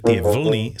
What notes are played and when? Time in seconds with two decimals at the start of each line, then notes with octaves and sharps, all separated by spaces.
0.04 A#2
0.24 G#2
0.45 A2